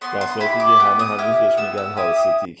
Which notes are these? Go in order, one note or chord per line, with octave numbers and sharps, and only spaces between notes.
B3 C6
C6
E4 G4 B5
D6
B3 D6
D#6
E4 G4 F6
B3 E6
E6
E4 G4 D#6
D#6